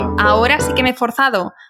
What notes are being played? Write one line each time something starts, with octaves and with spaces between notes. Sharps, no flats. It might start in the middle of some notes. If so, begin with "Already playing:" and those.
Already playing: E2 D3 G3
C5
E2 D3 G3 B4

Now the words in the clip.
ahora sí que me he forzado